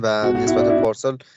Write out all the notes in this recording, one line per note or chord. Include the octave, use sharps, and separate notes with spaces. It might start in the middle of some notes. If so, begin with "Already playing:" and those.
B2 F#4
F#4
E4
D4
E4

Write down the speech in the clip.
و نسبت پارسال